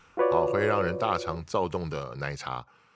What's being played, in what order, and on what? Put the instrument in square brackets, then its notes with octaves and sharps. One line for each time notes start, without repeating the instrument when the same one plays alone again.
[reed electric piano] F4 F#4 B4 C#5 D5